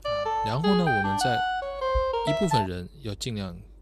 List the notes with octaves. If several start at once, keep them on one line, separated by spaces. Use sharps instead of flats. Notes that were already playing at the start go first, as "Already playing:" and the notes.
D5
A4
G#4
G5
D4
F#5
C#5
C5
A#4
E5
A5